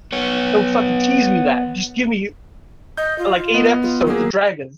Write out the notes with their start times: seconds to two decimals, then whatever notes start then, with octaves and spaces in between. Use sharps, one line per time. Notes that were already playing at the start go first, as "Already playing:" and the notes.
0.13 B3 C#5
2.97 D#5 G6
3.19 F4
3.54 B3 D#5
3.83 F4
4.07 F#3 A#3 G#4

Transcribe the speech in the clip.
Don't fucking tease me that. Just give me like eight episodes of dragons.